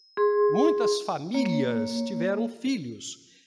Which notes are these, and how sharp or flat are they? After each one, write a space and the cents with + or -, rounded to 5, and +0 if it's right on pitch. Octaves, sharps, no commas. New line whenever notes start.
G#4 -5 C6 +10
A#3 +0 C#5 +0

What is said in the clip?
Muitas famílias tiveram filhos.